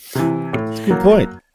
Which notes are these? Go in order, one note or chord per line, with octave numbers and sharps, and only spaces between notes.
C3 E3
A2
F#3 A#3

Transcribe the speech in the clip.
It's a good point.